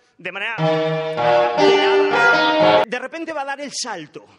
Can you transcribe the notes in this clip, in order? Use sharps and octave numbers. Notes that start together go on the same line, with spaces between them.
D#3
A#2
D4 G4
A#3 G4 B4
D#4
G#2 B2 F#3